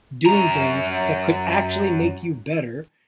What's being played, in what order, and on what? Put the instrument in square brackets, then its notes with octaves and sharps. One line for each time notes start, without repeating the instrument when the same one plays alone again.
[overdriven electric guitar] F#2 A#5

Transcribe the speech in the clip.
doing things that could actually make you better,